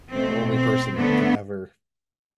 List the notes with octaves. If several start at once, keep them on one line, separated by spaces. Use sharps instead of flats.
B2 A3 C4
C4
D3 A3 B3